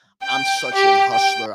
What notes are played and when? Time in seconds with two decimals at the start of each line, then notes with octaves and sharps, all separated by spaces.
0.21 G5
0.74 G4
1.12 G5